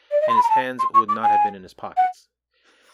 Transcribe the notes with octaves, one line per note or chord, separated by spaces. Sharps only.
D5
D#5
C6
B5
A#5
A5
C6
C#6
D6
G#5
F#5